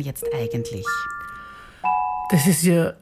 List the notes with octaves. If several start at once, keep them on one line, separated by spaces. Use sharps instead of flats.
A#4
D6 F6 A6
F#5 G#5 B5 E7